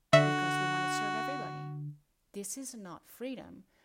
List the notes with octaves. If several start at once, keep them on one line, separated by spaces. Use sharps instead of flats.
D3 F#4 E5